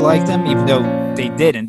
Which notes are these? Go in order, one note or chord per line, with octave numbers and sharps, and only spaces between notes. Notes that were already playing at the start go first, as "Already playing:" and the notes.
Already playing: C#4 F4
F3
F3
A#2
A#2
C#4